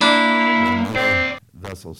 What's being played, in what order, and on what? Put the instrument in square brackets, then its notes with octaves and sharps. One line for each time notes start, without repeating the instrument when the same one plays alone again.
[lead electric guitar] A#3 [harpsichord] D4 [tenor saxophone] E4
[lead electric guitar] D#2 D5 [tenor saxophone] C4